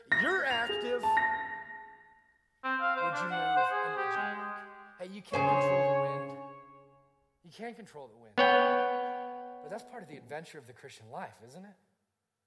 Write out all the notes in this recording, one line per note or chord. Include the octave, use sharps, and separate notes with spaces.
A#6
F7
G#4
A5
A#6
C4
F5
C5
D4
F#5
C5
G#4
G4
G#3
C#3 G#4 C5 C#5
B3 C#5 G5